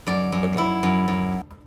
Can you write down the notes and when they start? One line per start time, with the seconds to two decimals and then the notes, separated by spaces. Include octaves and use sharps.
0.07 F#2 D5
0.32 F#2
0.57 F#2 E4
0.83 F#2
1.08 F#2